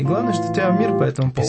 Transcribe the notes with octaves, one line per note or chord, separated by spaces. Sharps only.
A2 F4
F4
E3
A2 F4
G4
G3